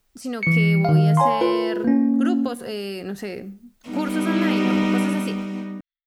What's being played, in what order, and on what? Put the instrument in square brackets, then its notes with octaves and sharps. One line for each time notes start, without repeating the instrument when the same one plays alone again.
[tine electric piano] E3 C#7
D#3 F5
C#5 G#5 A#5 C6
F4 A#4 B4
A#3 C#4
[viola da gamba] G3 B3 D#4